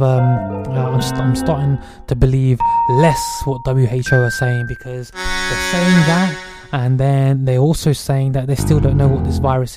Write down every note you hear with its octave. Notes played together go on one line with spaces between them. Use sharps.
C5 C#5 F5 A#5
G2 E5
A4 B4 A5
A2 C3 A#4 C#5
C4 F#5
D2
A#5
G6
F#3 C#4
G1
E1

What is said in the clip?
um, uh, I'm st- I'm starting to believe less what WHO are saying because they're saying that, and then they're also saying that they still don't know what this virus